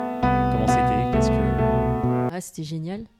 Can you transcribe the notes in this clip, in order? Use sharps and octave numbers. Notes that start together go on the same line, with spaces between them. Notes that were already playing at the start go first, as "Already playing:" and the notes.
Already playing: A3 B3
C2 B3
B2 B3
C2 A3
B2 A3
B2